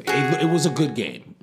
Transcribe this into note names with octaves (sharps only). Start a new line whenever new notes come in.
F#4 G#4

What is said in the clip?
it, it was a good game.